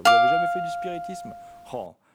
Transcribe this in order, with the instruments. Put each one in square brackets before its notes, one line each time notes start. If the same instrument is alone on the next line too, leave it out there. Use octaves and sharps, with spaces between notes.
[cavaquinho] F5 D6